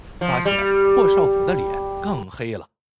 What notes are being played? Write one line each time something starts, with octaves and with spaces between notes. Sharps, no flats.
F3
G3